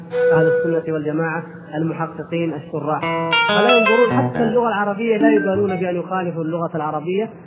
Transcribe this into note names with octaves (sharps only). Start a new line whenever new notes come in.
B4
E3
A#4
G#3
E5
C5
B2
D#2
D4
G6
A2
F#5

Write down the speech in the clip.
أهل السنة والجماعة المحققين الشراح. فلا ينظرون حتى اللغة العربية لا يبالون بأن يخالفوا اللغة العربية